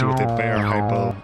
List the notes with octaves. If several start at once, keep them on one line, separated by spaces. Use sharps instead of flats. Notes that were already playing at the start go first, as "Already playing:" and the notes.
Already playing: C3
A#2
G#2
A#2